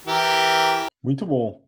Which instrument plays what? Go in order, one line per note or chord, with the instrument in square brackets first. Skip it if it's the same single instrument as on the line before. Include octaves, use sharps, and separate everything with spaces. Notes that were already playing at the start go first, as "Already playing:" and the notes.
[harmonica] E3 G4 A#4